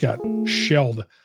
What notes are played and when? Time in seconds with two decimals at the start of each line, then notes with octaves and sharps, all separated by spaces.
0.15 F4
0.20 G#4
0.24 A3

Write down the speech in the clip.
got shelled